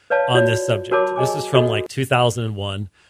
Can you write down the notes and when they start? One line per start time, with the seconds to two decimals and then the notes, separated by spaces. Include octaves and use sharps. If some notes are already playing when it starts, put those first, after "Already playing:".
0.10 B4 C#5 D5 F5 A5
0.34 F4 F#4 C#5 D5
0.91 F#4 A#4 C#5 A5 B5 D6
1.16 G#4 D#5 G#5 D6
1.55 F#4 A4 D#5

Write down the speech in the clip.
on this subject. This is from like 2001.